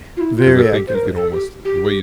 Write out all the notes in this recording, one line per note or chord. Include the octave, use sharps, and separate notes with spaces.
F4
E4
F4
G4
A4
G4
C5
A#4
A4
G4
G4